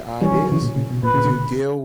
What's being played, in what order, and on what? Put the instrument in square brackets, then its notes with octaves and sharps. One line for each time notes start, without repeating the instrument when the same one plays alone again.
[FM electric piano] E3 G3 [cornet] C#4
[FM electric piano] E3 G3
D3 F#3
C#3 E3
A#2 C#3
A#2 C#3
B2
[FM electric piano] A#2 [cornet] B4
[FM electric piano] A#2 C#3
B2 D3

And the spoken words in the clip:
ideas to deal